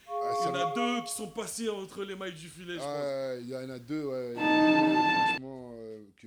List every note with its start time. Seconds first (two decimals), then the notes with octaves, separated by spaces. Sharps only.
0.07 G#4 F5 C#6
4.38 D#4 A5
4.87 A5